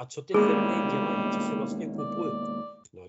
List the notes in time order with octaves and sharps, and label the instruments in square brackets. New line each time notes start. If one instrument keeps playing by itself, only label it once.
[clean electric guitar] D#2 B2 A#3 [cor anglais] G3 [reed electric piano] G#3 [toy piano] G#4
[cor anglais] D5